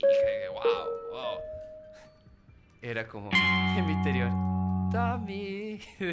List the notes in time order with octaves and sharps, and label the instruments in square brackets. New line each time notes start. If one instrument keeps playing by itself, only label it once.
[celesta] C#5
A#4
D#5
[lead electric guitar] F#2 C6